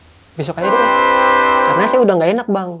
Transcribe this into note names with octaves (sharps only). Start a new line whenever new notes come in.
C4 D4 E4 G4 B4 C5